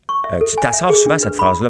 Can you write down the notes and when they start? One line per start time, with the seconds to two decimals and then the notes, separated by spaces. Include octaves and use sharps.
0.09 C#6
0.24 E5
0.41 A4
0.58 G#5
0.73 E5
0.90 G#4
1.06 D4
1.23 B4
1.39 B5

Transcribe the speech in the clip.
euh, tu t'assors souvent cette phrase-là.